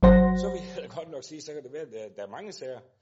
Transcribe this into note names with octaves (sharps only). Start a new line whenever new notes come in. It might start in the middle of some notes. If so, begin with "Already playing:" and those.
G#1 F#3 C5 F#5 A#6